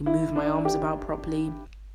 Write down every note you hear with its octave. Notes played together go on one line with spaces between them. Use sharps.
E4
D4
G4